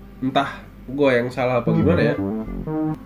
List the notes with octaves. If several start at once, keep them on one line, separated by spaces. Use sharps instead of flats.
E3
F#2
D3
G2
A2
F#1
D#3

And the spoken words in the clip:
entah gue yang salah apa gimana ya